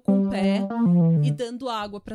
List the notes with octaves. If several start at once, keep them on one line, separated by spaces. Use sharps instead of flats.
G3
A#3
F3
E3
D3